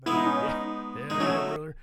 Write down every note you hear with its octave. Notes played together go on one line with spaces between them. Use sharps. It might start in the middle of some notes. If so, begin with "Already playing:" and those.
G#3 B3 E4
D#4
C#4
D#4
G#3 D#4
F#3 A3 C#4